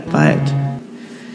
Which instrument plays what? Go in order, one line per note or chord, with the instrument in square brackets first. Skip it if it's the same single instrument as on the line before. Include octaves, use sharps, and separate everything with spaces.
[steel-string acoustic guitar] E3
C3
C#3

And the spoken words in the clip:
But